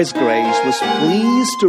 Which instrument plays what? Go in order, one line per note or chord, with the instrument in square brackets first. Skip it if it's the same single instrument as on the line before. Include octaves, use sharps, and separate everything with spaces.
[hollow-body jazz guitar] D#4 [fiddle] E4 [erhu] G#5
[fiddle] A#4 [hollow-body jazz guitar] C5 F5
[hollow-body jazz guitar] G#3 A#3 G4 [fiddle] F#5
[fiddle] C6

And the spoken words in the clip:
his grace, was pleased to